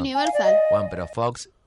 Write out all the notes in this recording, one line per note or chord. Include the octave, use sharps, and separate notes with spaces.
G#5
F5
D5
D#5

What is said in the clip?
Universal. Bueno, pero Fox